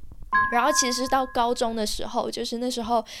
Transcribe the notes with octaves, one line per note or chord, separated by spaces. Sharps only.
C6 G#6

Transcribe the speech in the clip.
然后其实到高中的时候，就是那时候